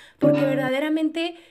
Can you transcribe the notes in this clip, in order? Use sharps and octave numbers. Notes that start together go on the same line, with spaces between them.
D3 D5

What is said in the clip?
porque verdaderamente